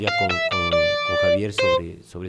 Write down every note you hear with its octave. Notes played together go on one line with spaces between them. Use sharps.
F5
E5
D5
D5
C5